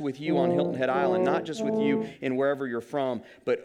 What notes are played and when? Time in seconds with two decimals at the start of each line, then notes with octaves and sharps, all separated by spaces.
0.25 G2 D#3 F3
0.91 A2 E3 F#3
1.56 E2 C#3 E3 A3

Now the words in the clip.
with you on Hilton Head Island, not just with you in wherever you're from, but